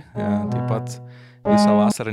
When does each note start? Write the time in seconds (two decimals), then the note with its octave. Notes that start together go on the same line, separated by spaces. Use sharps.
0.16 G#3
0.48 B2
1.46 G#3